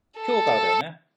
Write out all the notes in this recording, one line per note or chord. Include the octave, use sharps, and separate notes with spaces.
A4